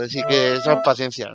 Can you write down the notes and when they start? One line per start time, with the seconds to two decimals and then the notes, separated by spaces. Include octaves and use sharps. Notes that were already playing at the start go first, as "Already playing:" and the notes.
0.17 D3 E5
0.32 D5
0.45 E5
0.62 A3 C4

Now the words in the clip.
así que eso es paciencia.